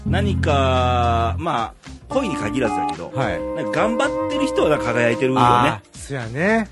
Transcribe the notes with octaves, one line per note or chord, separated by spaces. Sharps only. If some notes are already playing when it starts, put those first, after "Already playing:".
F2 C3 G#3
D4
G#4
D#4 C5